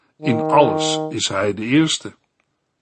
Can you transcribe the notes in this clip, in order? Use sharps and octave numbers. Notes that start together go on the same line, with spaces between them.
D#3